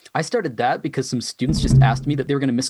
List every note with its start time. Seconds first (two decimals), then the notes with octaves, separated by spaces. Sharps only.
1.49 G#3
1.56 D3
1.63 D4
1.70 C3
1.77 B3